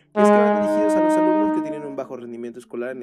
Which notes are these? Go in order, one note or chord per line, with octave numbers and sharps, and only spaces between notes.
G#3
D#4